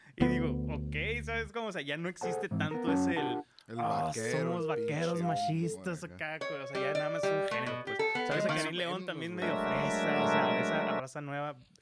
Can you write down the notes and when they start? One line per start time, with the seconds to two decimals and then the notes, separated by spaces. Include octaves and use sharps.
0.21 D2 B3
2.21 G#4 A4 C5 F#5 A5
2.51 G#2 E3 C4
2.71 B3 A#4
2.87 F#2 C#4 F#4 C#5 F#5 A5
3.16 D4 F4 G4 A#4 F#5 A5
3.77 F5
4.17 A4
4.58 A#4
4.99 B4
5.22 F5
5.62 A4
6.41 C#5
6.75 G3
6.95 D5
7.23 G3
7.51 A3
7.66 B2
7.87 G4
7.99 A4
8.15 B3
8.31 G#3
8.49 D#3
9.42 F#3 G#3 A3 D4 A#4 E5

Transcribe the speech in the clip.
Y digo, ok, ¿sabes cómo? O sea, ya no existe tanto ese el... El "Ah, vaquero, somos el vaqueros pinche machistas acá. O sea, ya nada más es un género, pues. Sabes, Que a Karim León menos, también güey. medio fresa. O sea, Ajá. ves a, a raza nueva,